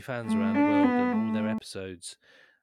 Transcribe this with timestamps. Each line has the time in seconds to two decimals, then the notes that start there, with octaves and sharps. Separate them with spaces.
0.25 A3
0.54 D4
0.83 B3
1.12 A3